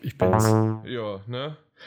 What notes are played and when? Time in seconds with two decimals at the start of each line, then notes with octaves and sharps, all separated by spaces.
0.21 F#2
0.33 A2
0.44 A2